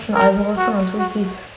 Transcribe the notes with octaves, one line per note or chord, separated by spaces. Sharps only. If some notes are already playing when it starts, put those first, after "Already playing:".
A#4
F#4
F#4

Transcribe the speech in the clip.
schon Eisenrüstung. Dann tue ich die